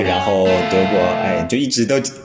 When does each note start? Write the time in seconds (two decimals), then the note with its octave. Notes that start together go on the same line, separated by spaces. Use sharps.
0.06 C#4
0.46 A3 F4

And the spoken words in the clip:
然后德国，哎，就一直都，